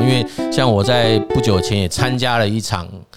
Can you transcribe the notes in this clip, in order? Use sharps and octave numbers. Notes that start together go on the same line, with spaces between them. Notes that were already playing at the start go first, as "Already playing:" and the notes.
Already playing: D4 F#4
C4 E4
G4
A4
E4 G4
F#4 A4
F#4 A4
D4 F#4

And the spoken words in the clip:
因为像我在不久前也参加了一场